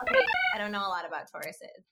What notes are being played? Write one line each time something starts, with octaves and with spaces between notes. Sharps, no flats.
E5
C5
G5
A5
F#5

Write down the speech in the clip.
Okay. I don't know a lot about Tauruses.